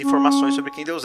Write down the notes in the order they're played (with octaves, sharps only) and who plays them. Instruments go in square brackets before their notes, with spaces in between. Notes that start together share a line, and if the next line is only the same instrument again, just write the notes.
[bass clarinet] C#4